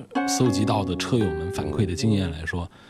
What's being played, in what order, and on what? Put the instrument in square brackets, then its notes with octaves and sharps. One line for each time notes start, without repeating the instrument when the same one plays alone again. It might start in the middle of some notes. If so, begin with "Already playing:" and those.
[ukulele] C#4 C5 F#5
[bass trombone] B2 [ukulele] C#4 F5
[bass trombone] F#2
[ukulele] G4
[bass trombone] D2
C#3